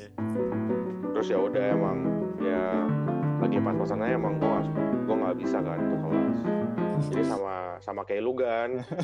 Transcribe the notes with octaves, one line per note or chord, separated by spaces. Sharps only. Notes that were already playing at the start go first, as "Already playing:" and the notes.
A2
F#3 B3
A2
F#3 B3
F#3
B3 D4
F#3
B3 D4
C3
E3 G#3
C3
E3 G#3
F#3
A3 D4
F#3
A3 D4
D3
F3 A3 C4 F4
D3
F3 A3 C4 F4
A2
E3 G3
A2
E3 G3
D#3
G#3 C#4 E4
D#3
G#3 C#4 E4
B2
G3 C4 E4
B2
G3 C4 E4
D#3
G#3 C4 E4
D#3
G#3 C4 E4
A#2
F3 G#3
A#2
F3 G#3
D3
G3 C4 E4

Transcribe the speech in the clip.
Iya. Terus ya udah emang ya lagi pas-pasannya emang gue nggak gue nggak bisa kan untuk kelas. Jadi sama sama kayak lu kan,